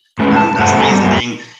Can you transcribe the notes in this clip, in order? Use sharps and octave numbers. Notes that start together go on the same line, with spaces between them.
A2 G#3 C#4 B4
A5
G2 A3 C5 F#5 A5
B3 A4 D#5 G#5 A#5
G3
F#2 A3 A#3 G4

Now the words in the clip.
Genau. Ähm, das ist ein Riesending.